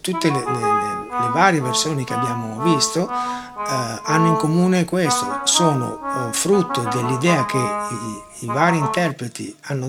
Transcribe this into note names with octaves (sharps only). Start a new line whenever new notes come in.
E4
F#4
G#4
G#4
B3
A3
B3
A3
B3
G#3
A3
B3
C#4
D#4
C#4
B3
C#4
B3
A3
G#3
G#3
G#3
F#3
A3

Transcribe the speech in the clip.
Tutte le, le, le, le varie versioni che abbiamo visto eh, hanno in comune questo, sono eh, frutto dell'idea che i, i, vari interpreti hanno